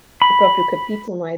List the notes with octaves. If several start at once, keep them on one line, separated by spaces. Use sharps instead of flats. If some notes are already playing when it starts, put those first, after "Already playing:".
B5